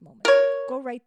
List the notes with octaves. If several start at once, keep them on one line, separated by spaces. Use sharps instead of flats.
A#4 C#5